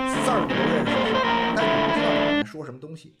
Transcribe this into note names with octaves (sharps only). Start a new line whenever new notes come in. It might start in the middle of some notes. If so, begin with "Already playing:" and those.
Already playing: C4
F2 D3 A3
G2 E3 G3 A#3 C4
F2 C3 G3 A#3 D4
C5
A4
C5
A2 F3 A#3 A#4
F2 D3 F3 A3 E4
E4
F2 E3 A3 D4